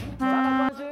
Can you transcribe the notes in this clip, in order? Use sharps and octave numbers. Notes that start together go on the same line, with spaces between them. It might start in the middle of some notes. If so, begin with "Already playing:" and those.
C4